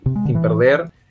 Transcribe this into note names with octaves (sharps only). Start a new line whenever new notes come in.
C3
G#3
D3
E3